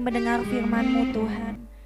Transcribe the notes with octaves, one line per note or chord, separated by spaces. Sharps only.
G4
G#3
C4
G#2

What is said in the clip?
mendengar firman-Mu Tuhan.